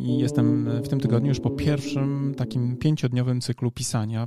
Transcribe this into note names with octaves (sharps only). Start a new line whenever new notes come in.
D3
D3
C#3
A2
B2
C#3
D3
C#3
D3
B2
C#3
B2
A2
B2